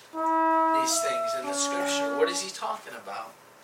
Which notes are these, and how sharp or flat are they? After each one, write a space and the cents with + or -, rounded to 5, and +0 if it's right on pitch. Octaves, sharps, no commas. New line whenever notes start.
E4 -35
E5 +20
C#4 +40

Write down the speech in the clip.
these things in the scripture? What is he talking about?